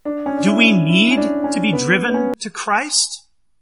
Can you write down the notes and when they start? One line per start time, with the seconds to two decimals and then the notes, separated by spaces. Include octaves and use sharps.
0.05 D4
0.26 C#4
0.37 D4
0.46 E4
0.89 E4
1.11 C#4
1.17 D4
1.44 C#4
1.73 B3
2.09 B3
2.14 C#4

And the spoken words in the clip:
do we need to be driven to Christ